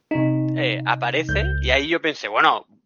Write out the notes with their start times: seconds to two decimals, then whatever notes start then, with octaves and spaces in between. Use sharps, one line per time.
0.11 C3 D#4
1.29 C#2 G6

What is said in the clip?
Eh, aparece y ahí yo pensé, bueno,